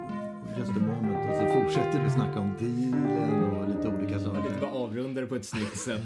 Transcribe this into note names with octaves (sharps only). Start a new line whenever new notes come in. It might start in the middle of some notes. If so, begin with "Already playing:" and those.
Already playing: F4
G#3
G3
G3
F3
D3
D#3
D#3 G4
G4
D#4
G4
G4
F4
D3
C3
D3
D3 D4
G4
D#3 G4
G#4
F3 G4
D#4
D4
D#4
D4
G#3
G3
G#3